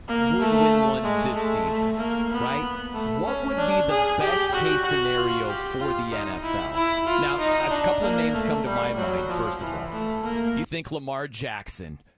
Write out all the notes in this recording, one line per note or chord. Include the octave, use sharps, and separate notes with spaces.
A#3
A3
G#3
A3
A3
A#3
B3
A3
C#4
D4
G#4
G4
F#4
F#4
F4
G4
F4
D#4
E4
E4
F4
D#4
D4
A#3
A3
G3
F#3
F3
E3
A3
A#3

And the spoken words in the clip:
would win one this season, right? What would be the best case scenario for the NFL? Now, a couple of names come to my mind, first of all. You think Lamar Jackson.